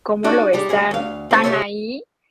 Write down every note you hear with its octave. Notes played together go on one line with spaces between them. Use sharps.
D4 D#4 F#4
G3 G#3 G4
D2 G#4 D#5
D2 F5
C4 A4
C#2 C3 F4 G4 C#5 E5